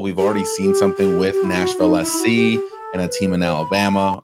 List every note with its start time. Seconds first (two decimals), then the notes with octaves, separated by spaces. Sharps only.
0.19 G4
0.28 A4
0.62 G4
0.97 G4
1.31 G4
1.44 E4
1.55 F#4
1.78 D#4
2.01 E4
2.18 F#4
2.35 G4
2.53 G4
2.70 A4
3.04 C5
3.08 B4
3.39 C5
3.57 B5
3.74 A5
3.90 A5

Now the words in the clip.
We've already seen something with nashville sc and a team in alabama.